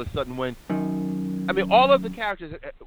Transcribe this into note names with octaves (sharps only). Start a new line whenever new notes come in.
F#2 D#3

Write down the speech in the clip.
a sudden when? I mean, all of the characters.